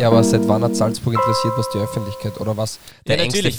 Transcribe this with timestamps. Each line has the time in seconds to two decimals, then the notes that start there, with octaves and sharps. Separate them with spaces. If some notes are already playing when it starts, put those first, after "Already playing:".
0.12 G3 A#3 E4 A#4
1.15 C5 B5 C6 E6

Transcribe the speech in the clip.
ja, aber seit wann hat Salzburg interessiert, was die Öffentlichkeit oder was der engste natürlich